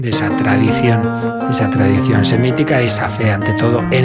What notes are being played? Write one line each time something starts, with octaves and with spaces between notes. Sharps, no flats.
D#3
C4
C3
A#3
A#2
A#3
A#3
C4
C4
C3
C3
F2
G#3
D#3
G#3
G#2
G#2
G#2
D#4
G#2
F3